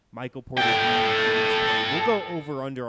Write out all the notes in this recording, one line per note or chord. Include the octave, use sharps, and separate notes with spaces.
A4 G5